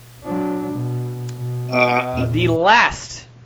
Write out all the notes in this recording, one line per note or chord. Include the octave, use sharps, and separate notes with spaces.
F#3 D4
B2
B2
E2 A#2